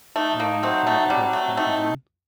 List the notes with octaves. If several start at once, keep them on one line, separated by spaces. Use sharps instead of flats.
A3 D#4
A#3
F#3 A3 C4
A3
G3 C4
A3
A3 D#4